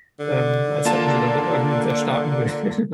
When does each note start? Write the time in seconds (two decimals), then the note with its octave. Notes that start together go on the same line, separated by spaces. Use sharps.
0.19 D3
0.85 A#3 F4 A5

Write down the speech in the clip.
ähm, als hätten sie dann doch irgendwie einen sehr starken Willen.